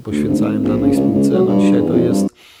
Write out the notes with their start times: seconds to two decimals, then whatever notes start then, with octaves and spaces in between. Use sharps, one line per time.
0.11 D2
0.28 G#1
0.63 A#1
0.82 C#3
0.94 C#2
1.14 C#2
1.33 F#3
1.48 G2
1.77 E2
1.92 F2
2.09 G2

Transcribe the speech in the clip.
poświęcałem danej spółce, no dzisiaj to jest